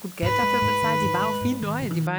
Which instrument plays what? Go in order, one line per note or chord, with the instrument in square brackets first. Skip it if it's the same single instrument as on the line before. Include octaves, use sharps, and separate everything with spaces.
[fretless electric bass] G#2 [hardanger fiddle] B4
[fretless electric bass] G#3
G#2
D#3
G#2
G#3
G#2
D#3
B2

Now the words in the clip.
gut Geld dafür bezahlt. Die war auch wie neu. Die war